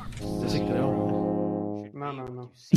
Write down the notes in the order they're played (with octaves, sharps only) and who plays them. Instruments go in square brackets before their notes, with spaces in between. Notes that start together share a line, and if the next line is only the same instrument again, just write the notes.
[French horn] G#2 [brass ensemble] F3 C4